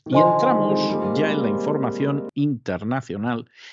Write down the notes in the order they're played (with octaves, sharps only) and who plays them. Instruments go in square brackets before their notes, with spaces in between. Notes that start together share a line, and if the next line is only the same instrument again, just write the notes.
[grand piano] D#3
[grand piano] D3 F3 [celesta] C5 D#5 G#5 C6
[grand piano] D#3 G3
G#3 C4
G3 A#3
G3 A#3
G#3 C4
G3 A#3